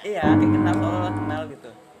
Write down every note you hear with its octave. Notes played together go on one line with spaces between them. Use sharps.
G1 G#2